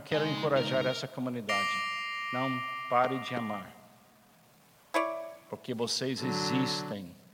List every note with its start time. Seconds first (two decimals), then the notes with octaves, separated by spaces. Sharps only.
0.13 C#2 D#4 D#5 G#5
0.57 A#4
1.49 D6 A#6 C7 D7 F7 G7
4.94 E4 C#5 D5
6.19 D3 F#3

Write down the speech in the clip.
quero encorajar essa comunidade. Não pare de amar. Porque vocês existem